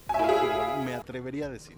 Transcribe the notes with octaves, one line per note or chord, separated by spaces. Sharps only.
E4 G#4 E5 F5 G#5